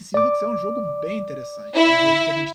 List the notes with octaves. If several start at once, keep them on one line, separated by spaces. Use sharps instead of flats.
D5 D6
E4